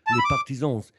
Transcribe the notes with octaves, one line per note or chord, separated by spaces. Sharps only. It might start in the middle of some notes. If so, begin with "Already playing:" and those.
A5
E6
B5
D6